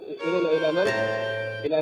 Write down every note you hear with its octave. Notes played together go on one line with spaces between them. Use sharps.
A#4 C#5
C5 G5
A2 A5 A#5
G5